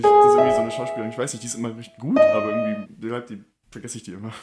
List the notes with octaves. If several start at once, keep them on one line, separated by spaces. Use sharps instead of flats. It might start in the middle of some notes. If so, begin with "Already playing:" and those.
G#4
E5
D#5